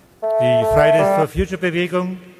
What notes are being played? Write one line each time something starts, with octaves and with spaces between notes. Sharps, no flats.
A3
A3
G3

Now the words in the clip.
Die Fridays for Future Bewegung